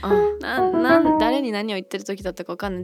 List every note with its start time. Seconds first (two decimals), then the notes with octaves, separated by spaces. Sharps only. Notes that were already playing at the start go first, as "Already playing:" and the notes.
0.10 G#4
0.57 F#4
0.73 E4
0.89 E4
1.05 D#4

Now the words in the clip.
うんうん。なんなん誰に何を言ってる時だったか分かんない。